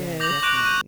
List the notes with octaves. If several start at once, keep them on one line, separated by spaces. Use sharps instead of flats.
D6 G6 A#6 F7 F#7
C#6 D6 F#6 G6 A#6 D7
G6 D#7